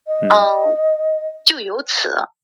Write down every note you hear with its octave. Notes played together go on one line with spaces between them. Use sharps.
D#5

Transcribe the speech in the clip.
嗯，就由此